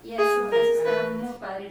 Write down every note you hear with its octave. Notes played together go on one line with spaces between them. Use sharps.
G#4
A#4
B4